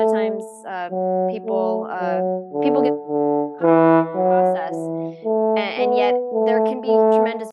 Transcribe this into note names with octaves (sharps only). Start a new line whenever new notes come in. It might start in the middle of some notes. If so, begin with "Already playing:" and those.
Already playing: A3
F#3
A3
F#3
D3
D3
E3
F#3
E3
A3
B3
A3
A3